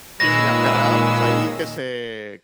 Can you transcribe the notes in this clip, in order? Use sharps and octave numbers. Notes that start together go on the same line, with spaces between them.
A#2 D#3 G#3 B4 C#5 E6 A#6